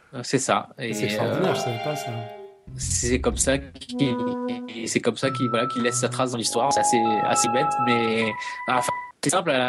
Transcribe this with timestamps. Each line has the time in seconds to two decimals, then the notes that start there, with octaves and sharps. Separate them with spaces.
0.91 G#3
1.44 G#3 G4 E5 F5 G5
2.67 C3
2.82 F2
3.03 D2
3.19 B1
3.32 C#2
3.43 E2
3.89 B3
5.23 B2 E6
6.45 G1 G#5
7.05 E6
8.22 B5